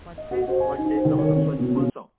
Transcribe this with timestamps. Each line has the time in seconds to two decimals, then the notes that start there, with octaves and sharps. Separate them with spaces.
0.18 D#5
0.31 F#4
0.48 C5
0.60 G#5
0.78 D#4
0.93 C5
1.05 D#3
1.19 C#5
1.36 C4
1.59 B2
1.75 C#3